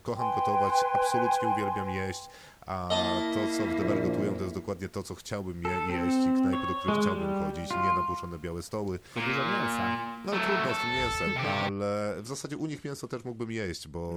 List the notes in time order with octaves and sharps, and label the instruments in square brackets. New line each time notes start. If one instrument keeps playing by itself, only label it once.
[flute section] B4 G5 G#5 C6
[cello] A#3 E4 [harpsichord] D#5 A5
[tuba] A#1
[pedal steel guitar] A4
C4
C#5
G#3
G3
F4
[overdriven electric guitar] A#2
F#3 A3
A4
C3 G4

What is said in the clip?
Kocham gotować, absolutnie uwielbiam jeść, a to, co w The Bear gotują, to jest dokładnie to, co chciałbym je jeść i knajpy, do których chciałbym chodzić. Nie napuszczone białe stoły. Tylko dużo mięsa. No trudno z tym mięsem, ale w zasadzie u nich mięso też mógłbym jeść, bo